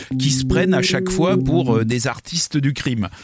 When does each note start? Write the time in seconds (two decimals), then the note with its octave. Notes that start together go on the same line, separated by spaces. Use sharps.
0.11 C3
0.50 F#3
0.90 F#3
1.29 C3
1.68 A2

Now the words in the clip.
qui se prennent à chaque fois pour des artistes du crime.